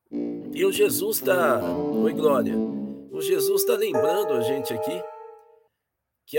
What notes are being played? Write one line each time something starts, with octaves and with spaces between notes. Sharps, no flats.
A#1
G1
C3
A#2
F2
D3
A2
A1
A2
C#2
G4
A4 A#4 D#5 G#5 A5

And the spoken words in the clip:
e o Jesus está. Oi, Glória. O Jesus está lembrando a gente aqui que